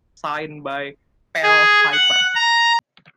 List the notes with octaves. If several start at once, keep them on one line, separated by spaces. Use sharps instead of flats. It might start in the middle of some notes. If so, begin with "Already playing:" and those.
G#4
F#5
A#5